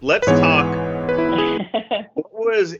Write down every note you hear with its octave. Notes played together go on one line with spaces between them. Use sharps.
B4
G#2 E3 G#3 B3 C#5
B4
E4
E4
G#4